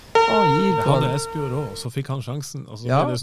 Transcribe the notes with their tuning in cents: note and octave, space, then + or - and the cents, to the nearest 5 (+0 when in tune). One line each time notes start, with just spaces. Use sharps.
A#4 -45